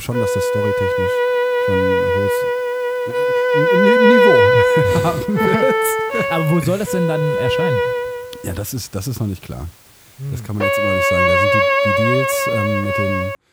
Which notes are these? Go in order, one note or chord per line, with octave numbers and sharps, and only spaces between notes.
B4
B4
A4
C#5
B4
C#5
C#5